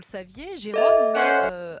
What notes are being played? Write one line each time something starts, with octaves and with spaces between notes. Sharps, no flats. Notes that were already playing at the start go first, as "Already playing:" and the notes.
A4 D#5 E5
C#4 C5 F#5